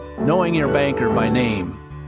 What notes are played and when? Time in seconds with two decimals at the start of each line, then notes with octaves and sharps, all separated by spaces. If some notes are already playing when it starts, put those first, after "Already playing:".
Already playing: B4 D5
0.18 D2 D3 F#3 A3
0.63 G2 E3 G3 A4 C#5
0.86 A4
0.98 A4
1.10 D2 D3 G3 B3